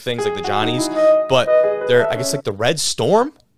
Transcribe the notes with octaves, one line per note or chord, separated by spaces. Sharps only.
G#4
F#4
D#4
E4
D#5
B4 D#5
G#4
B4
A4 E5
C#4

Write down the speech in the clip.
things, like the Johnnies. But they're I guess like the Red Storm,